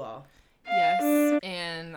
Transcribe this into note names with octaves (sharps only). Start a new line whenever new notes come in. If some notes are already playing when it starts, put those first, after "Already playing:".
F5
D4